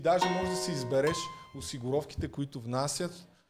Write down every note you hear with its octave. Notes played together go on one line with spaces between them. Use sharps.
D#4 F#4 C5 A#5
C6